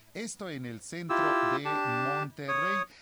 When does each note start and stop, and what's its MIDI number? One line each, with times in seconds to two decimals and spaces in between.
1.09 1.56 64
1.09 1.56 65
1.09 1.56 67
1.09 1.56 88
1.65 2.23 62
1.65 2.23 67
1.65 2.23 81
2.48 2.82 73
2.48 2.82 87